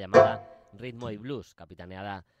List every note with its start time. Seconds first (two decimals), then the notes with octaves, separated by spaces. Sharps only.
0.14 A#3 C4 E4 F#4